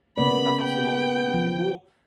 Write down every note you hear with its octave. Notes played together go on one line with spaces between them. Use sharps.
C#3 A#3 B3 D5 B5
B3 G5
F3